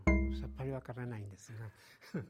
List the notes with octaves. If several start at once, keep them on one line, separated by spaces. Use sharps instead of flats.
C2 G#3 E4 C7